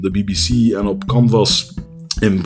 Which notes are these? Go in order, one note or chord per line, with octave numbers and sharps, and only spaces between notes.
D2
E2
D4
G3
C3
F3
E3
A#3